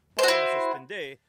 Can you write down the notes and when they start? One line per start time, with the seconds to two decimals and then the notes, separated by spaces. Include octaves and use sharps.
0.19 C5
0.23 F#4
0.28 E4